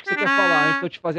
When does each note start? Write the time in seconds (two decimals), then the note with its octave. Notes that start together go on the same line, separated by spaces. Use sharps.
0.08 G4
0.16 D4
0.25 C#4